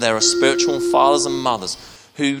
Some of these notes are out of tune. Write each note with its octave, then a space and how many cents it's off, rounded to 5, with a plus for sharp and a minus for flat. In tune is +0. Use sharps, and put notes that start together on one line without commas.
F4 -10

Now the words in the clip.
there are spiritual fathers and mothers who